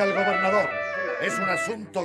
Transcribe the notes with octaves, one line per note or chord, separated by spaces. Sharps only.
D5
F#5
E5
E5
D5
C#5
B4
C#5
E5
E5